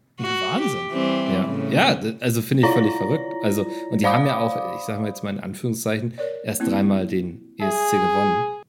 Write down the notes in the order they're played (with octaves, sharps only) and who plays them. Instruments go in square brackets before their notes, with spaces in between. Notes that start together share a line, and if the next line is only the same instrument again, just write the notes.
[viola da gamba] F#4
G4
E3 G3 C4
A2 C#3
[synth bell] E4 F4 C#5 D5 A#5 A#6
C5 D5 F5 B5 D6 D#6
[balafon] A#4 C#5 D5
A#3 C4 E4
[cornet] G#4 [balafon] E5